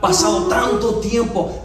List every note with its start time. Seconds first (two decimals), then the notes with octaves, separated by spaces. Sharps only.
0.06 F#4
0.18 E4
0.31 F4
0.43 F#4
0.67 G#4